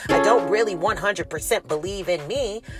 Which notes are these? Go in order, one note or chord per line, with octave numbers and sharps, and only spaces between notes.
C#4 F4 G#4 A4